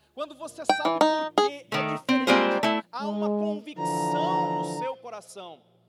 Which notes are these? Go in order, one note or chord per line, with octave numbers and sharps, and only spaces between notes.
G5
E3
D#4
G#4
D#3 A3
C4
G3 G#3 A#3 C4 F4 C5
A3 E4
G#3
D3 E3 F3 A#5